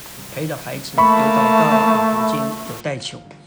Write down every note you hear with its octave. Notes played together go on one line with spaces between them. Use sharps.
A3 A#3 E5 A5 B5 C#6